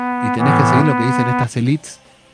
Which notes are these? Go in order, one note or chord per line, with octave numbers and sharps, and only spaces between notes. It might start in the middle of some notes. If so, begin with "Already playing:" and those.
Already playing: B3
A2 E3 B3